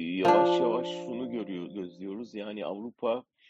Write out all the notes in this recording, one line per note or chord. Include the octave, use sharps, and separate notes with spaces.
F3 D4